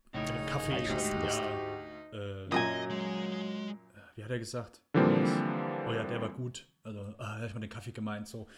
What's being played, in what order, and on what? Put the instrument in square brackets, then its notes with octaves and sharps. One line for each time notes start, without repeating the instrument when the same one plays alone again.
[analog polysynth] A#1 C#3 C#5 [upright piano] A2 [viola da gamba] D#4
[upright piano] D2 [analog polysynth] G#2 F#4 [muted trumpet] G4
[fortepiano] F#2 A#2 [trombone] F#3 [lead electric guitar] D#5 [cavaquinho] G#5 A#5 D#6
[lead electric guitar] G#3
[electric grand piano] D3 E3 F3 G3 A#3 C4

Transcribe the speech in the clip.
in einem ist dann Lust. ja äh, Hm. äh, wie hat er gesagt? Wie war's? Oh ja, der war gut. Also, ah, hab ich mal den Kaffee gemeint, so.